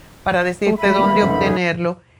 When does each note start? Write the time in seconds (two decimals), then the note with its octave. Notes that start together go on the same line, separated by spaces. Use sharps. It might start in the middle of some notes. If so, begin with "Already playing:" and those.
0.77 E5 B5
1.01 G3 A#3 B3
1.22 F1 G#2 C#3
1.41 D3 G#4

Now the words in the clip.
para decirte dónde obtenerlo.